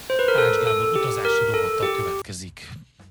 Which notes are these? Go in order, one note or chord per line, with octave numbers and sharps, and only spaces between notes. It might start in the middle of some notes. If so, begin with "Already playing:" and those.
C5
B4
A#4
A4
A4
G4
A#4
A4
G4